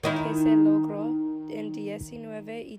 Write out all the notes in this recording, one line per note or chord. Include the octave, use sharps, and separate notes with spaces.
D#3 D#4 E4